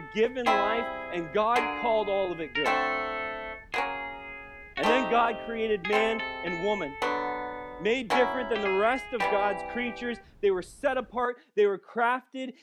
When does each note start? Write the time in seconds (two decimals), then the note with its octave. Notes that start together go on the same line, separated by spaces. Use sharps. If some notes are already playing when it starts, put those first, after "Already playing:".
Already playing: A4
0.46 G3 C4 E4 G#4
1.56 D3 F#3 A#3 G#4
2.55 A#4
2.65 D3 F#3 A3 C4 A4
3.74 F#3 A#3 C#4 G#4
4.77 F#4
4.83 A3 C4 D#4 G4
5.85 G#4
5.92 C3 E3 G#3 C4 A4
6.19 A4
6.47 A4
7.02 D3 F#3 B3
8.10 F#3 A#3 C#4 E4
8.56 G4
8.65 G#4
9.20 C3 E3 G3 G4